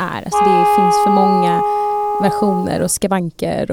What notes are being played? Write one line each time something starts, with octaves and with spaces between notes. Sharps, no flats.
G#4 G#5 C6 D6 D#6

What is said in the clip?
är. Alltså det finns för många versioner och skavanker